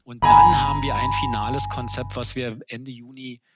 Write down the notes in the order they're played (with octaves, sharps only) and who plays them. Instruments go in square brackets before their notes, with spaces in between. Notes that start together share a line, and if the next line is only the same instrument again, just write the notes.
[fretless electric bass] G1 [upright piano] G#5 A#5 B5